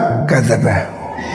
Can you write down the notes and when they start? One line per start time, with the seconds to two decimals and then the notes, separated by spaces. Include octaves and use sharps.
0.10 A#2
0.21 D3
0.32 D#3